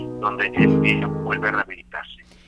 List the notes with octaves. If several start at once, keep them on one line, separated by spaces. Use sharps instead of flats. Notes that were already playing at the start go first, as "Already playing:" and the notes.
Already playing: B2 B3 D#4
F2 D#3 G#3